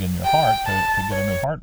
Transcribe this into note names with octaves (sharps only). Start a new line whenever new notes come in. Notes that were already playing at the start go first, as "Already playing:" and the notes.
G5
A5
C#5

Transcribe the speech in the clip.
in your heart to to get a new heart